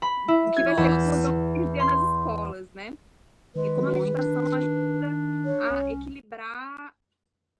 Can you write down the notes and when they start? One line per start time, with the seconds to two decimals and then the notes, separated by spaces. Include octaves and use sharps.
0.02 B5
0.28 E4
0.56 G#6
0.77 E2
1.80 C6
3.55 D#3 G#3 B4
4.17 D4
5.45 C#5
5.70 C2 C#4